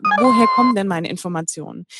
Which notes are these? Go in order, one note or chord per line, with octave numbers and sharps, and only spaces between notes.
D#6
G#5
D5
C6